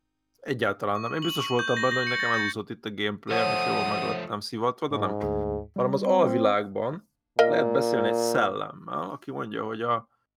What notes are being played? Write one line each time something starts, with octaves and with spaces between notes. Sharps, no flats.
C#6
F#7
C#6
G6
A#6
A#6
C#7
A6
G6
F3 A3 C5 C#5 F#5 D#6
G#2
D2 G#4
G3
C4
A#2 A#4 D#5 F5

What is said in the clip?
Egyáltalán nem. Én biztos voltam benne, hogy nekem elúszott itt a gameplayem, és jól meg lettem szivatva, de nem. Hanem az alvilágban lehet beszélni egy szellemmel, aki mondja, hogy a